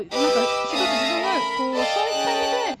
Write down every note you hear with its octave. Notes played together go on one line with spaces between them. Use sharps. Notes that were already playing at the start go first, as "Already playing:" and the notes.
G4 B4 D#5 D6 E6
A3 C#4 E5 F5 D#6 A#6
A#4 B5
A4 D5 D#5 F5 G5
C#4 G#4 D#5 G5 A5 F#6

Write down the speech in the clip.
そう、なんか一つ自分がこうそういった意味で